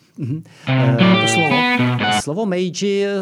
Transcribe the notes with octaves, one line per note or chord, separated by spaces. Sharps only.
C3
F#3 D5
G4
B3
B2
G#2 F#5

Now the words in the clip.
Mm-hmm. To slovo? Slovo Meiji